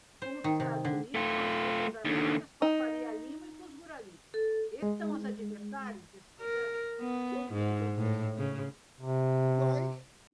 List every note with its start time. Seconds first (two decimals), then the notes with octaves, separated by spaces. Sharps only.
0.22 C5
0.44 D#3
0.60 C3
0.85 D3
1.15 A3 F4
2.05 D#2 D3
2.62 D#4
4.34 A4
4.82 G#3
6.41 A#4
7.00 B3
7.53 G#2
7.97 A2
8.38 C#3
9.01 C3